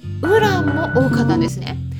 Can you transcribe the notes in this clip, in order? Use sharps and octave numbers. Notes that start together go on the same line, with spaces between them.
F#6
G2
F#6
F#1
A#3
E4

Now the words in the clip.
ウランも多かったんですね。